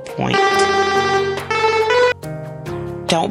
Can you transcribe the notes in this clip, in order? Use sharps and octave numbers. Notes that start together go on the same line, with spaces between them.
G4
A4
B4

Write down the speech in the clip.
point. Don't